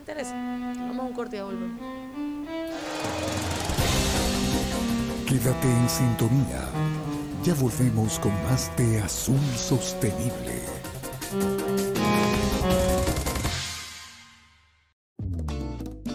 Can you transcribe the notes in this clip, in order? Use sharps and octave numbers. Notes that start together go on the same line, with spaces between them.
B3
A#3
C4
D4
E4
D#4
B3
A#3
E3
D#3
D3
D3
D#3
E3
F#3
G3
G3
G#3
F#3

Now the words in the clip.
interesa. Vamos a un corte y ya volvemos. Quédate en sintonía. Ya volvemos con más de Azul Sostenible.